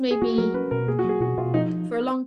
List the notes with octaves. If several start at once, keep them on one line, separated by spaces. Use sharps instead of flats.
G#4
A#3 F#4
F#3 A#4
C#4 B4
B2 A#4
A#3 G#4
F#4
F#3 G#4
B2 F#4
B2 F4
F3 D#4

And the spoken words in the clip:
made me, for a long